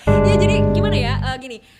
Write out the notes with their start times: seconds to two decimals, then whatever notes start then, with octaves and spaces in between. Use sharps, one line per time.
0.07 G1 G#2 G3 G#3 D4